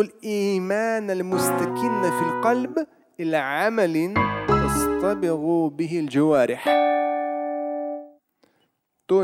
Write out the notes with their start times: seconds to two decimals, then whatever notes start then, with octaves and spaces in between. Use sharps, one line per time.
1.32 B2 F3 C#4
1.70 B4 A#5
4.16 G#1 B5 C#6 C7
4.48 C#2 G#4 B5 E6
4.75 D4
6.66 D4 D5 F#5 G5